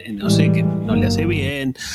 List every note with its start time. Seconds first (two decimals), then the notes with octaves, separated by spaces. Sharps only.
0.24 A2 E3 G3 G#3
0.85 G1 D#3 F#3 A#3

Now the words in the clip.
no sé, que no le hace bien,